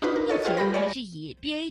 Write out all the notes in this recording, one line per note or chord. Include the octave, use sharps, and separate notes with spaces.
D4 D#4 F4 F#4 B4
A#4
A4 C#5 D#5
F4 G#4 A4 B4 F5 G5
G3 G4 B5 A#6
C#5 D5 G#5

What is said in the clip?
目前还是以 BA.